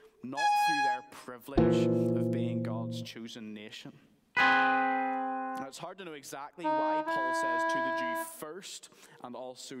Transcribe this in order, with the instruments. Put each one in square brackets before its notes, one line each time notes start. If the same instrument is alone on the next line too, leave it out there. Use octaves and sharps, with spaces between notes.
[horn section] G#5
[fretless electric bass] A#2 E3 F3
[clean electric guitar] C4 G#4 B4
[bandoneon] D#4
E4